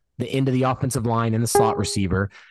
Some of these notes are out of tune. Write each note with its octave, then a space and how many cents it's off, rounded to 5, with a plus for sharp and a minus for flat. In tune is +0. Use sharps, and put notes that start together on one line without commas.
G#4 -40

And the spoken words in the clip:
the end of the offensive line and the slot receiver.